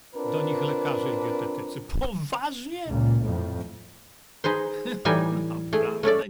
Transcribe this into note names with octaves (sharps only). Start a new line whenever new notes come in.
C4 D4 F4 A#4 B4
C#2 A#2
F2 A2
D#4 G#4 B4 C5
A2 E3 G3 D#4 G#5
A3 G#4
A3 C#4 A4 D5